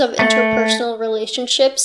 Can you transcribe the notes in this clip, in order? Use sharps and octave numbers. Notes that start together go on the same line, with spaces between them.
A3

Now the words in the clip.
of interpersonal relationships.